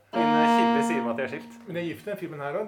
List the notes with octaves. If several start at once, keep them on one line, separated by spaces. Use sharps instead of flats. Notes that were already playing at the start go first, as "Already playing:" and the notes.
A#3